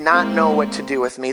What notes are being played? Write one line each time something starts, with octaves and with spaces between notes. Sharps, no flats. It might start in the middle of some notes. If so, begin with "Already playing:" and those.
G#3 A#3 C4 E4